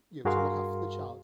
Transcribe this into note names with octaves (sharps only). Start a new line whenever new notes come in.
G2 F#4 G#4 A#4 F5 C6